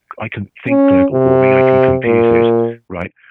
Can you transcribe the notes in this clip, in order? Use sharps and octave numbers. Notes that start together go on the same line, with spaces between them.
C#4
C3
A#2